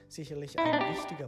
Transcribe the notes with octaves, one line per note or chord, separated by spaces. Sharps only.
E4
D#4
D4
G4